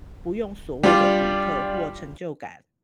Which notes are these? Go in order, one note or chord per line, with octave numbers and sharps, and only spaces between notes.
G3 D4 F4